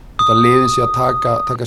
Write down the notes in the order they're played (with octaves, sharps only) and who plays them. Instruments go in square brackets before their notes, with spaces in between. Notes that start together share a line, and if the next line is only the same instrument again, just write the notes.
[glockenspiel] D#6